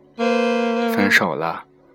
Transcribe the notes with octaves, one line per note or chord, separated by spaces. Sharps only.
A#3 B4 C5